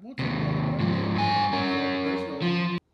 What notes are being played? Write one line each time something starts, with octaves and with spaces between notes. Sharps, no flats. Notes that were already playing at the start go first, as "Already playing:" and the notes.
D#2 C3
G#2 F3
G2 G#5
C#4 A#4
F3